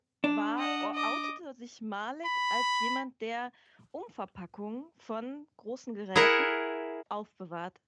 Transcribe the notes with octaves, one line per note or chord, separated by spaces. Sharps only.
D4
D#5 F#5
D#5 D6
B5
E4 G#4 A#4 F#5